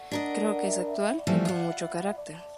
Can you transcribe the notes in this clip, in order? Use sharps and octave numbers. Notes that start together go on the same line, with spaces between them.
D4 A#4 D#5
E3 F3 G3 A3 B3
F4 F#5